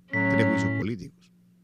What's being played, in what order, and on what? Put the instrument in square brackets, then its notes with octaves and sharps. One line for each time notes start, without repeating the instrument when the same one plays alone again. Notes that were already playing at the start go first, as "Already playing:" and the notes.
[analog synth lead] A2 [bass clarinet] F#3 [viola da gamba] C#4 [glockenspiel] B6